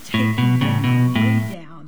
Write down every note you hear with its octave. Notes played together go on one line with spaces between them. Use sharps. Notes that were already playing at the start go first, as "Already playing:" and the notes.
A2
B2
A2 C#3
B2
A2